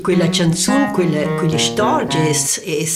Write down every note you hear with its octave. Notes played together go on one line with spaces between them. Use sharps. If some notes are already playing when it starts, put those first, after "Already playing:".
F#3
G#3
F#3
D#3
A#2
B2
C#3